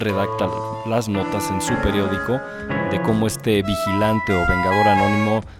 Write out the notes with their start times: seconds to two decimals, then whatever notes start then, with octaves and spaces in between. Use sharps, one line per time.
0.09 A2
1.14 E3 D4
1.67 C#3 A3 C4 C#4
1.88 G#3 C#4
2.69 C#3 E3 F3 B4 C#5
3.63 E5
3.87 B5
4.29 F5
4.49 B5
4.71 G#5
4.96 C#5